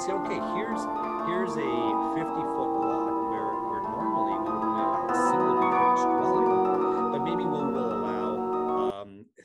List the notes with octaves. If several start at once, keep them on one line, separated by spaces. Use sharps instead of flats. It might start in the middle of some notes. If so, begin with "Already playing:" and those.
Already playing: F3 C4 C6
D4
A3
F4
A3
D4 D6
A3
D#6
F4 D6
A3 C#6
A#3 C#6
E4 D6
C#4 D#6
G3 D6
D#6
A#3
E4
E6
C#4 D#6
G3
C4
G3
E6
F4 D#6
G3
C4
G3
F4
G3
A3
E4
C4
F3
A3 D#6
E4
C4
F3
B3 E6
F#3
E4 D#6
F#3
C#6
B3 D6
F#3
E4
F#3
A#3 D6
F#3 D6 D#6
D4 E6
D6
F#3 D#6
A#3 D#6
F#3
D4
F#3
A#3 E6
F#3 D#6
D#4 E6
F#3 D#6
A#3 E6
F#3
D#4 D#6
F#3 C#6